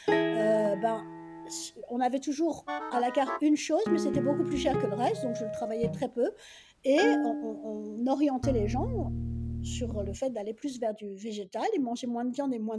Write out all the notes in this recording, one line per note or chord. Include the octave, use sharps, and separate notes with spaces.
E3 E4 G#4 A5 A#6
D4 D5 F#5 C#6 D6
D#4 A4
A3 C#4 A#4 F#6
B4 D#5
E4 F4 G4 A4 C#5 E5
G#3 F4
B2 D#3 C4
C2 C4
C3 E3 F#3 G#4
D#5
G2 D#3 F#3
D4 B4 D5
D#1 A#2